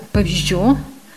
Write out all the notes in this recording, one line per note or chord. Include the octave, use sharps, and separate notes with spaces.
G1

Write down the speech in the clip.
pavyzdžių.